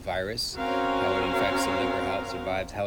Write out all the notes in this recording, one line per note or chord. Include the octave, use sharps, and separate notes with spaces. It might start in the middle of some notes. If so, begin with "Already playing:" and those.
C4 C#4 F#4 A#4 F5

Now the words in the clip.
virus, how it infects the liver, how it survives, how